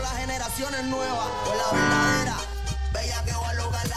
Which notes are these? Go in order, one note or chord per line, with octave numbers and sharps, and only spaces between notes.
G#2
B4
D#1 G2 B2 D3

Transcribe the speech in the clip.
las generaciones nuevas por la verdadera.